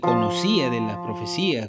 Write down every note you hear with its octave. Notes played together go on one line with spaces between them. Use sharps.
F3 A5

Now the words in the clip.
conocía de las profecías,